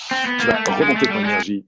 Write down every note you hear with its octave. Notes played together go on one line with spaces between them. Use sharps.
C4
B3
A#3
A3
G3
G#3
A3
G3
G#3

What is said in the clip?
tu vas remonter ton énergie,